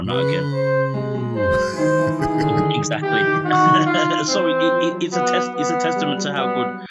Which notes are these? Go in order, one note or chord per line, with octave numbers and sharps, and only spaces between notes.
B4
C5
G#3
G#3
F#3 C5
E3
D#3 C5
E3
E3 G#4
D#3
D3
D#3
E3 G4
D#3
D#3 F#4
D#3
D#3
F4
E3 C4
F3
F#3
B3
B3
G3
F#3
G3
B3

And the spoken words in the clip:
not again. Exactly. so it, it, it's a test. It's a testament to how good